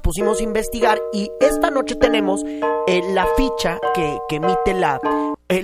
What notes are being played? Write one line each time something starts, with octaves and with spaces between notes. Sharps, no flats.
F#4 A#4 D#5
F#4 A#4 D#5
D4 A4 D#5
D4 A4 D#5
A#4 D#5 A5 C6
A#4 D#5 A5 C6
A#4 D5 F#5 C6
A#4 D5 F#5 C6
D4 A4 D#5 A5 C6